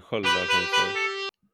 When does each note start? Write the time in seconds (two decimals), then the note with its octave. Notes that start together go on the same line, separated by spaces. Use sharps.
0.25 G4 B4
0.49 B4
0.73 B4
0.96 A4